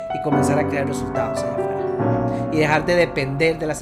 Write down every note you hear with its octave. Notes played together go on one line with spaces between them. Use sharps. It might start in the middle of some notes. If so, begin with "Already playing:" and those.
Already playing: E5
F#5
G1 F#2 C#3 G3 B3 F#5
E5
D5
G4
F#4
B1 A#2 F#3 C#4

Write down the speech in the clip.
y comenzar a crear resultados allá afuera. Y dejar de depender de las